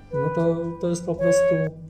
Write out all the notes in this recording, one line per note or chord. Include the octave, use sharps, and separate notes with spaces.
B4
C#5